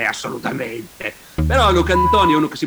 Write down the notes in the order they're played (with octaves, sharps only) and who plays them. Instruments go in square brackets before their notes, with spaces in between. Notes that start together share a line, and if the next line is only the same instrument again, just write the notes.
[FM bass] D#2
[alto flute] B5